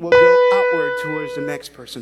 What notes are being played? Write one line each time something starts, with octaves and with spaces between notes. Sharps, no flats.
B4 B5